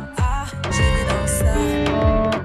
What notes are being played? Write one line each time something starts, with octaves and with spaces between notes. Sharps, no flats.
C2 C5 A#5 C#6
D5
D4 G#4
A3 D#4